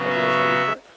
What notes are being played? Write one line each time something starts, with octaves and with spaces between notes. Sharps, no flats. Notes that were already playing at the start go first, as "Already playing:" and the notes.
Already playing: C#3 F#3 B3
E5